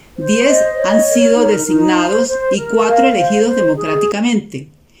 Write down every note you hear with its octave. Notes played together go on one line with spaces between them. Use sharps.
C5
D#5
C#5
A#4
D#4
D#4
C5
C5
A#4
F5
C5
C5
G#4